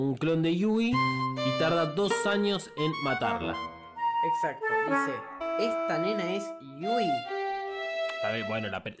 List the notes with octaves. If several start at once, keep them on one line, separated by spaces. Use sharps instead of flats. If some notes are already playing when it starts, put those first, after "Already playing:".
C3 C6
D5
A#4
C6
C#6
F#5
A#3
E2
C6
A#5
A4
C#4
E4
F5
G4
E5